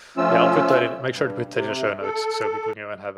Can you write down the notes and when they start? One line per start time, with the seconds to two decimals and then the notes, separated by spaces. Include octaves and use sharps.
0.17 F3 A3 C#4 F4 E6
1.12 G2
1.54 C3
2.02 A4